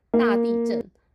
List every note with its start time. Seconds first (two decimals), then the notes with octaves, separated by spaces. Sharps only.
0.14 A#3